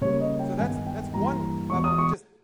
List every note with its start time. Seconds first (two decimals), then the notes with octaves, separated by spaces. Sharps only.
0.01 C#3 G3 A#3 C#5
0.20 D#5
0.39 G5
0.58 G2 D#3 G#3 B3 G#5
0.71 G#5
0.87 G5
1.00 G5
1.14 G2 E3 G3 A#3 A#5
1.70 E2 B2 G#3 C#6
1.84 D#6
1.98 C#6